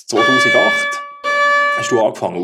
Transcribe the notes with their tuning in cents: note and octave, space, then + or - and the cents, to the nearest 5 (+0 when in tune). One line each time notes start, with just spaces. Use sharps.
D5 -35
D5 -30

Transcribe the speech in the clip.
2008 hast du angefangen.